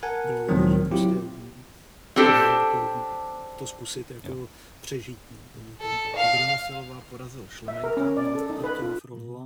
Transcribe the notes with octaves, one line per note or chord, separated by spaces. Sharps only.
A#4 F#5 G#5 A5
C#2 A2 D#3 F3 F#3 C4
F#3 C4 E4 F4 G4
C4 D4 G4 A4 C5
A4
F5
E5
A#4
C#4
D5
A4
D#4
B4
F4